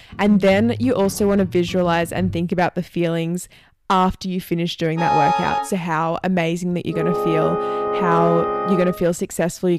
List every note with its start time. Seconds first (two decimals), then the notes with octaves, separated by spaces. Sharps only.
0.12 A#3
0.26 F#3
0.51 G#2
0.83 D#2
1.05 F#1
1.24 F#1
1.37 A#2
1.68 F3
1.84 C#2
2.02 B2
2.17 G1
4.97 C#4 A4 G#5 A#5 D#6
6.92 C#2 G#3 C4 D4 D#5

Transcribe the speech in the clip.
And then you also want to visualize and think about the feelings after you finish doing that workout. So, how amazing that you're going to feel, how you're going to feel successful, you're